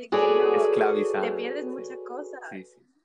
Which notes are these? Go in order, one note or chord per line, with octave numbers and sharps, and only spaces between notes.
F#4 G#4 A4 B4 C#5 D5